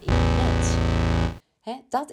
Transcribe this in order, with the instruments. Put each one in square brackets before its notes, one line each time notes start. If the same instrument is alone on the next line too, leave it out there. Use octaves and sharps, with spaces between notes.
[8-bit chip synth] A1 E2